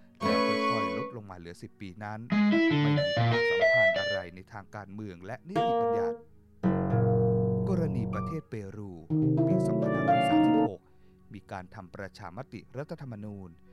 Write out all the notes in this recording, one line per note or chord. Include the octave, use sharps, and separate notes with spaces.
A3 C#4 B4 C#6
G#3
E4
D3
D5
A#2
A#4
E5
D5
A#3
F#1
A#2
D6
D#3
C3
E4
F#3
A3
D5
C#4
F5
D#4
A#3
A4